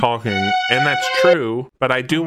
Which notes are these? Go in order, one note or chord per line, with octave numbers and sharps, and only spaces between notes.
F#5
C5